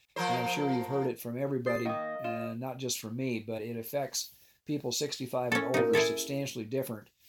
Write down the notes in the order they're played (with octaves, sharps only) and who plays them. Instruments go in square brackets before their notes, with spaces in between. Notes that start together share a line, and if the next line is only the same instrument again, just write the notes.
[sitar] F3 A#4 C5
[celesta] G4 D#6 A6 [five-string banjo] C5 [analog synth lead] C7
[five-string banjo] D#3 A#3 [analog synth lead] D#5 [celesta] F5 D#6
[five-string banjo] F4 [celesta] E7
[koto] C#4 A4
A#2 D#4
E4 G#4 A4 E5